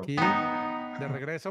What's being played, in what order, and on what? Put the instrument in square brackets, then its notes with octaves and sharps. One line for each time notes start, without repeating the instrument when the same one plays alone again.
[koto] B3 D#4 [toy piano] G5 A#5